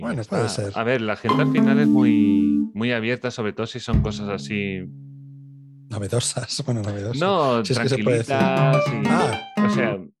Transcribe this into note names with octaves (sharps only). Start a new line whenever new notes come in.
D2 C4 G#4 C6
A3
D4
C#3 G#3
F#3
D3
D5
C#3
A#3
A4
G5
G#3
C#2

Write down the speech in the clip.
Bueno, puede ser. A ver, la gente al final es muy, muy abierta, sobre todo si son cosas así. Novedosas, bueno, novedosas. No, si es que tranquilitas y. Ah. O sea,